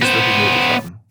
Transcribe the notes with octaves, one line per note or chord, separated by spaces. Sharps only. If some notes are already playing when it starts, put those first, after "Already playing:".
B3 C5